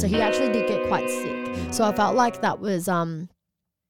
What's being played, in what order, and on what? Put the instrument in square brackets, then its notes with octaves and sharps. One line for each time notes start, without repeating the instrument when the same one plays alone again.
[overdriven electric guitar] B3 [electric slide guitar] D#4 F#4 D#5 [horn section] C5
[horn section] C3 F#3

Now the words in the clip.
So he actually did get quite sick. So I felt like that was um